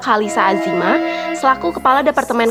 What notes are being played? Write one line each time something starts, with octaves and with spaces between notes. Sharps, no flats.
E4 D#5 F5